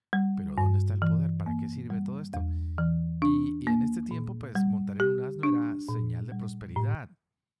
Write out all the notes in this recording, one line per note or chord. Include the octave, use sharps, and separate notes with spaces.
G3
G2
E3
A#3
G3
E2
E3
D4
A#3
A#2
G3
G4
D4
A#2
G3
A2